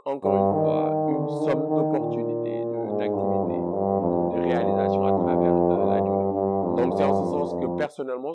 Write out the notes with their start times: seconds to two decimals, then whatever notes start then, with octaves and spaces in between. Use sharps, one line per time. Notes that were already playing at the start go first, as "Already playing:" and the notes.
0.24 G2
0.53 D#3
1.11 D3
1.40 D#3
1.70 D#3
1.98 A#2
2.85 G#2
3.14 G2
3.43 F2
3.73 G2
4.01 F2
4.31 F2
4.59 G2
5.17 F2
5.76 G2
6.33 G2
6.63 F2
6.91 G2
7.21 F2
7.50 F2